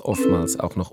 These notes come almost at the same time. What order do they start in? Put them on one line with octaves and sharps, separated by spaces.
C#4 C4 B4 A4 E4